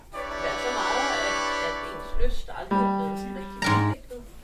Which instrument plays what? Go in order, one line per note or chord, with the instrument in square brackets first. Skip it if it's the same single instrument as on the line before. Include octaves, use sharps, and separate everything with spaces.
[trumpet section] D4 E4 G4 B4 C#5 D5
[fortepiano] G3
[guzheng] G#2 A#4 A#5